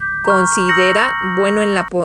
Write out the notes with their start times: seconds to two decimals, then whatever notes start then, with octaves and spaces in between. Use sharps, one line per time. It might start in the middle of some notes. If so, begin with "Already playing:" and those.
Already playing: D6 G6 B6
0.26 A#5 C#6 F6
0.69 E6 G6 A#6 C#7 F#7